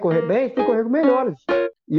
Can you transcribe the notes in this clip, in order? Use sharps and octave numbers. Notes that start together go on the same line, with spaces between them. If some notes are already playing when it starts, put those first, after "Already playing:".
A#3
D#4 G#4
C#4
F4 A#4 C#5